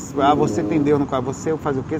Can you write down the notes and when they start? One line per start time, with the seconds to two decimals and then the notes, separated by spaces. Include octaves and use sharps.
0.17 G2
0.27 C#3
0.36 A#2
0.45 G#2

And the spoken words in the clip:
Ah, você tem Deus no corpo, você faz o quê?